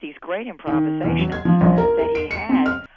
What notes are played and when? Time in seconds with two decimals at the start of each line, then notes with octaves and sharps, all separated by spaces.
0.67 D#3
1.04 E2
1.19 F#3
1.32 G#6
1.45 F3
1.61 A#1
1.78 A#4
1.99 A#4
2.15 D7
2.31 C#7
2.49 C4
2.66 F6